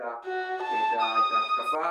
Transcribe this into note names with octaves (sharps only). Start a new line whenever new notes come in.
F#4
A5
D#6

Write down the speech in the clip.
ה... את, ה, את ההתקפה